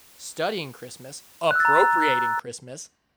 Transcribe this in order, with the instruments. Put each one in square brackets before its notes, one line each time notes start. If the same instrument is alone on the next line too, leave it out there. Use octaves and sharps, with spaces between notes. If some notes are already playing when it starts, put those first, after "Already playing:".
[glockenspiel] F#6
E6
A6
A#5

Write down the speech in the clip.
studying Christmas, appropriating Christmas,